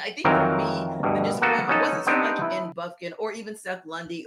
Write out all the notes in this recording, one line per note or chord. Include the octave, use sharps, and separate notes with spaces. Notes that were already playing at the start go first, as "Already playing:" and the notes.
F2 D#3 E3 F#3 C4 A#4
D2 G2 B2
A#3 B3 F#4 A4
B3 C#4 D#4 A4
B3 C4 D4 D#4 G4
E4